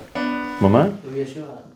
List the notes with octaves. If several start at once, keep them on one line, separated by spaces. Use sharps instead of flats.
B3 D4